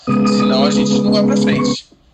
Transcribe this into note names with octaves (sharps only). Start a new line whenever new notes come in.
C#3 G#3 B3 D#6
C#3 B3 C#6